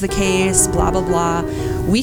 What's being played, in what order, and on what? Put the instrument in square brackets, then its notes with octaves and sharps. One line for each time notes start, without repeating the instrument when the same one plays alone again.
[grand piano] D3 G4
A4
F#1
F#4
G3 D#4
F#4
F#2
A4
F#3 G4
D#4
C2
D#4
C2 F#4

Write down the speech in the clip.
the case, blah blah blah. We